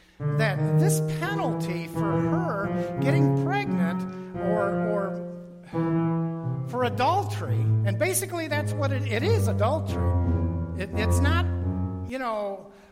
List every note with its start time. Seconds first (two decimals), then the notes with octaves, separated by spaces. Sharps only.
0.20 D3
0.56 D#3
1.24 E3
1.94 E3
2.63 F3
2.97 C#3
3.67 F#3
4.35 F3
5.74 E3
6.43 C3
6.78 G#2
7.47 A2
8.50 G#2
9.19 G2
9.89 F2
10.24 E2
10.93 F2
11.62 F#2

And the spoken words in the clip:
that this penalty for her getting pregnant or, or for adultery, and basically that's what it, it is adultery. It, it's not, you know,